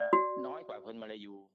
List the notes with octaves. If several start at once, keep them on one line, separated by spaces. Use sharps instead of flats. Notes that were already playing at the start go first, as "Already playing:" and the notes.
Already playing: D5
F#4